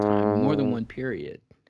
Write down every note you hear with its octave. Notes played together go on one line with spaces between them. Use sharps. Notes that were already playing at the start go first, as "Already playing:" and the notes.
Already playing: G#2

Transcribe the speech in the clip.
time in more than one period